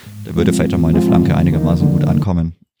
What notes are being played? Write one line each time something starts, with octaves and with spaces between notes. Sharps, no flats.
G#2
F3 G#3 C4 F4
G#2
F3 G#3 C4 F4
D3
F3 A#3 D#4
D3